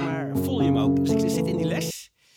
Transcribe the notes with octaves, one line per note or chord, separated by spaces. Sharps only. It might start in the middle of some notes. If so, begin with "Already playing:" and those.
Already playing: C#3
C#3
F#2
C#3
F#2
A3
E3
E3